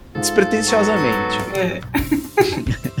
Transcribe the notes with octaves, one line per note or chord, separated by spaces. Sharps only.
G#2 F4 A4
F#3 B3